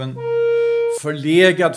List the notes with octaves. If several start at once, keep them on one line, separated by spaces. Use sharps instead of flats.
A#4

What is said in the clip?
en förlegad